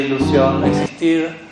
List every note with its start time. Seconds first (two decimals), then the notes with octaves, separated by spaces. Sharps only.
0.20 F#2 D#3 F#3
0.63 D3 G3 B3